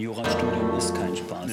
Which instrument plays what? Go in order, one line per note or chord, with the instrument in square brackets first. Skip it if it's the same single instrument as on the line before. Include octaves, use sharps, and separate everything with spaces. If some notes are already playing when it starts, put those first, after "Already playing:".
[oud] F2 [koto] D#3 G3 [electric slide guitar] F#3 B3 F#4 [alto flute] A3